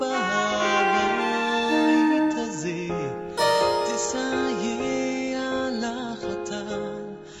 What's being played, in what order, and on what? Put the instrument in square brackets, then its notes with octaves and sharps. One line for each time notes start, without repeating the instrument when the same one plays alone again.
[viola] F#4
F4 G4
A5
[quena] D#4
[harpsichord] A#4 D5 D#5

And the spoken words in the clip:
בבית הזה, תסייע לחתן,